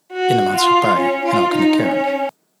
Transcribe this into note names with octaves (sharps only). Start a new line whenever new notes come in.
F#4
F4
C#4
F4
D#4
C#4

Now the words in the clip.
in de maatschappij en ook in de kerk.